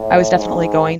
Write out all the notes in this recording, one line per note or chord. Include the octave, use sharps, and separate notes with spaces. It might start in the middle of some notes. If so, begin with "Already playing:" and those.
Already playing: A2
G#2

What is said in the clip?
i was definitely going